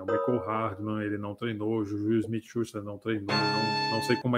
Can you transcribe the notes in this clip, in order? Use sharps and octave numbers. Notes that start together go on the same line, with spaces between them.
A#4 C#5 A#5 B5 D#6
G#2 C#3 A5